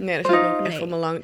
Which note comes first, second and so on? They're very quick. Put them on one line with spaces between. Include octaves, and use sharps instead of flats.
C5 F4 D#4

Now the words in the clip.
Nee, daar zou ik ook echt Nee. om lang...